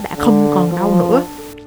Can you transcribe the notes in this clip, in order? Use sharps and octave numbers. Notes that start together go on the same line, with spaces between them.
D3
F3